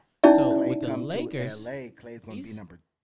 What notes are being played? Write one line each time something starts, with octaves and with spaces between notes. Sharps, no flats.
C#4 D#4 E4 D5 E5